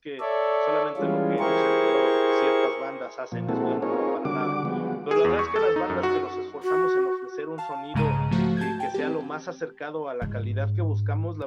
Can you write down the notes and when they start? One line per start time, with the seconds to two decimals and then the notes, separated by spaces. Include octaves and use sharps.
0.20 A4 C#5 D5 E5
0.97 E3 G3 G#3 C#4 F4
1.39 E4 G4 G#4 A#4 C5 C#6
3.32 A#2 F3
3.49 G#3 A#3 C4 E4 F#4 A4
3.82 C4 D#4 F4 G#4 A#4 C#5
4.25 D3 G3 F#4 D6
4.65 F3 G3 G#3 B3 F#4
5.11 G#4
5.24 E2
5.39 C#6
5.56 A4
5.76 D#4
5.90 F#2
6.03 F#4
6.63 F#4
7.58 F5 A5
7.94 B1 G#2 C#3 G#3 A#5 D#7
8.31 F3 A3 F#4
8.57 A5 G6 G#6
8.80 G5
8.94 C4 G4
10.22 G#2